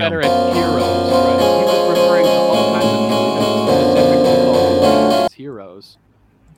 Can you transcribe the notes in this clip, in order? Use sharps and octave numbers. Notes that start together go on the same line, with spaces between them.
F#2 F3 B3 F4
F#2 F3 B3 F4
F#2 F3 B3 F4
F#2 F3 B3 F4
F3 G#3 C#4 G#4
F3 G#3 C#4 G#4
F3 G#3 C#4 G#4
F3 G#3 C#4 G#4
A2 G#3 C#4 F#4
A2 G#3 C#4 F#4
A2 G#3 C#4 F#4
A2 G#3 C#4 F#4
F#2 D3 F3 B3
F#2 D3 F3 B3
F#2 D3 F3 B3
F#2 D3 F3 B3
D3 F#3 A3 C#4 F4
F#3 A3 C#4 F4